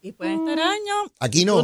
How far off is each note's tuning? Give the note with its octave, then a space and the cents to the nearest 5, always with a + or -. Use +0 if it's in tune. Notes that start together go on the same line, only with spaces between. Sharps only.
E4 -35